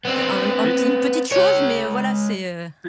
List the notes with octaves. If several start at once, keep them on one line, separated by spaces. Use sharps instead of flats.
B3 C4
G#3 C#5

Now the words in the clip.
un- un une petite chose, mais euh, voilà, c'est. euh,